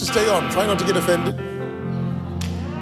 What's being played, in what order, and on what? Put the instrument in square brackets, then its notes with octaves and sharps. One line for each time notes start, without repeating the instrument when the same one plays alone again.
[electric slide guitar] E3 A#3 C4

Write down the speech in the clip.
to stay on, try not to get offended.